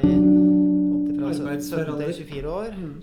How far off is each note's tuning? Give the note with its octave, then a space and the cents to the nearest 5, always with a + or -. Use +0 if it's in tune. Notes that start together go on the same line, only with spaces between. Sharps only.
F#3 +0 D4 +0